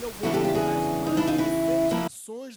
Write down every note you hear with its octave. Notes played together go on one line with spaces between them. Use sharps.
E2 C#3 E3 A3 D4 E4 F#4
G4 A4
F4 G4
F#4 G#4
D#4
D4 E4
D#4 F4
E4 F#4
F3 A#3 E4 F#4